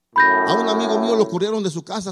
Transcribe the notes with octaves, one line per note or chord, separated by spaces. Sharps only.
F#2 A2 B5 G6 A#6